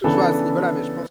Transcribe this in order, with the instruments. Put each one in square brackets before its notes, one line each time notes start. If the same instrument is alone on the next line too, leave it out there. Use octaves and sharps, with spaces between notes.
[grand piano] C#3 E3 B3 D4 A4